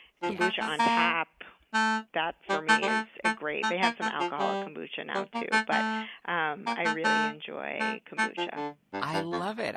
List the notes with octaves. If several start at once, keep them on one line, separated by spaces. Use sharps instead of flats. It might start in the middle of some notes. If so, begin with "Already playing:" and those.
F3
A3
A3
A#3
A3
G3
A3
G3
A3
A3
A3
A#3
A3
F3
G3
G3
A#3
A3
A3
A#3
A3
A3
A3
A3
F3
D3
G2
G2
F2